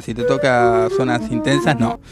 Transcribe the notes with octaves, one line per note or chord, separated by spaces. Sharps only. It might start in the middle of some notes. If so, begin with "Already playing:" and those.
B4
D5
F#4
F#4
G4
D#4
A3
D#4
F4
A#3
A#3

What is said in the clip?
Si te toca zonas intensas, no.